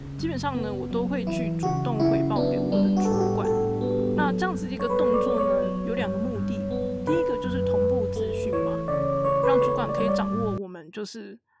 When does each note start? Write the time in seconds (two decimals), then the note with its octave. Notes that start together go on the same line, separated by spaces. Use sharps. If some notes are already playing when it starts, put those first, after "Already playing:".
Already playing: C#3
0.18 F#2
0.55 B3
0.91 F#3
1.27 E3 E4
1.63 C#3 F#4
2.00 C#3 E4
2.36 B3 D4
2.72 G3 D4
2.97 F#4
3.05 A4
3.08 A2 G4
3.21 F#4
3.44 A2 A4
3.81 B3
4.17 F#3
4.54 G2
4.80 C#5
4.90 G2 B4
5.14 D5
5.26 B3
5.38 C#5
5.62 F#3
5.99 G2
6.35 G2
6.71 B3
7.07 D3 B4
7.44 F#2
7.80 F#2
8.16 A3
8.53 E3 C#5
8.88 C#3 D5
9.24 C#3 C#5
9.43 B4
9.61 A3 C#5
9.89 D5
9.98 G3 C#5
10.08 D5
10.33 A2